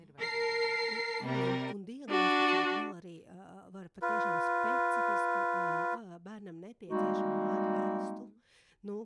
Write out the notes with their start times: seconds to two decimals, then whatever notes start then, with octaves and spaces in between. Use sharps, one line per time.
0.20 A#4 A5 C7
1.25 C3 G3 A#4
2.09 D4 F#4
4.02 F4 B4
6.89 G3 G#3 A#3 C4 D#4 F#4